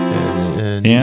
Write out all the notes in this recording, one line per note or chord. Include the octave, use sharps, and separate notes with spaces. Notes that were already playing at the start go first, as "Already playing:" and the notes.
Already playing: F3 C4 E4
G4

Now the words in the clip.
eh, de, eh, Ja.